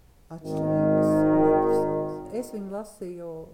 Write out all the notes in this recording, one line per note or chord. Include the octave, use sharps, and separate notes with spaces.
G#1 D#3